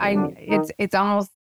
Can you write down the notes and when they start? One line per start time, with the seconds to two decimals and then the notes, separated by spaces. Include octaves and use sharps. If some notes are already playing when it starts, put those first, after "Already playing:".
Already playing: F2 C3 D#3 F#3
0.14 D3 D4
0.50 D#3 D#4